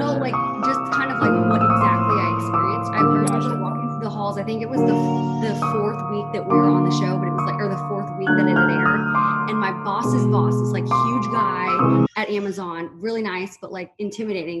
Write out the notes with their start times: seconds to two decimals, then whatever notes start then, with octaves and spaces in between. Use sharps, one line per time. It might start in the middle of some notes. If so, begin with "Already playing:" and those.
Already playing: C3 E3 G3 A#3
0.33 C#6 D#6
0.63 D6 E6
0.92 D#6 F6
1.21 A2 F3 A#3 D#6 F6
1.51 D#6
1.61 E6
1.70 C#6 D#6
1.80 C6 D6
2.10 C#6 D#6
2.54 D6 E6
2.97 D3 G3 A#3 D6 E6
4.74 D3 F#3 A#3
5.62 C#6 D#6
6.50 D3 F#3 A#3 C6 D6
7.38 C#6 D#6
8.27 D3 F#3 A3 F#6 G#6
8.56 F6 G6
8.85 D#6 F6
9.15 C6 D6
10.04 B2 G#3
10.91 C6 D6
11.35 C6 D6
11.68 E6
11.79 C3 E3 G#3 C#6 D#6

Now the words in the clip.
No, like just kind of like what exactly I experienced. I, I remember gotcha. walking through the halls. I think it was the the fourth week that we were on the show, but it was like or the fourth week that it had aired. And my boss's boss, this like huge guy at Amazon, really nice, but like intimidating.